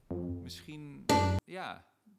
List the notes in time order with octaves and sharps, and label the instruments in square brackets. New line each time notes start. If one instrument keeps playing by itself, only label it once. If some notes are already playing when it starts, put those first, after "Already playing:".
[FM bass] F2
[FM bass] F#2 [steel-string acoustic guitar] D4